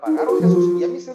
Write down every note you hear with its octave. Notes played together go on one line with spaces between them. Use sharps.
D#4
A#4
F#4
F3
F4